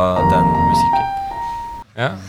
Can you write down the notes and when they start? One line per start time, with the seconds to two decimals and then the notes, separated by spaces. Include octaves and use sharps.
0.16 F1 D#2 D#3 A#3 A#5
0.35 A#5
0.55 A#5
0.74 A#5
0.93 G5
1.31 A#5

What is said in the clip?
den musikken. Ja.